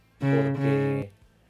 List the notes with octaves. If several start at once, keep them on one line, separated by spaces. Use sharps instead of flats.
C#3
C#3